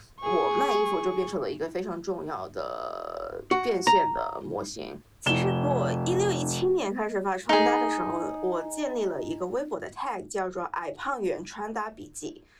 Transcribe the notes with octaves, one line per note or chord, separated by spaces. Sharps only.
G#4 C#6
F#4
A#5
F1 E7 G7
D#4 G#4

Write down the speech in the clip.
我卖衣服就变成了一个非常重要的变现的模型。其实我一六一七年开始发穿搭的时候，我建立了一个微博的 tag，叫做“矮胖圆穿搭笔记”。